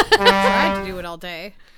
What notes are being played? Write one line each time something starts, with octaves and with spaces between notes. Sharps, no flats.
G3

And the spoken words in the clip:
tried to do it all day,